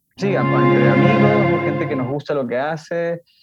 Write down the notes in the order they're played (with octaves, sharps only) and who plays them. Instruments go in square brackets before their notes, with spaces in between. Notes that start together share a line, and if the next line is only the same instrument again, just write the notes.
[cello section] G#2 C#3 F4 C5 F5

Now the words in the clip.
sí, entre amigos o gente que nos gusta lo que hace